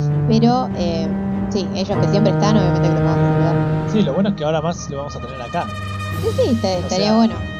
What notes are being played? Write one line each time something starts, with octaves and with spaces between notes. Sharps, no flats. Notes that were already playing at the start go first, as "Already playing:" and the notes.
Already playing: D3
G3
D#3
G2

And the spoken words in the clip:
Pero eh, sí, ellos que siempre están, obviamente que los vamos a saludar. Sí, lo bueno es que ahora más lo vamos a tener acá. Sí, sí, está- estaría sea, bueno.